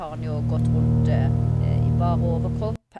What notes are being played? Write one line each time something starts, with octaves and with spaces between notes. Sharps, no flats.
A#1 D#2